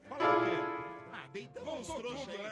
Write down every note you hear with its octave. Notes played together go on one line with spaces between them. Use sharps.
E4 F4 G#4 A4 D5 F5